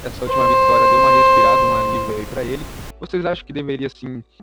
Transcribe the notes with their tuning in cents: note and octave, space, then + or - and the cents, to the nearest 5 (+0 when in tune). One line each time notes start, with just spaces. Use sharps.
C5 +10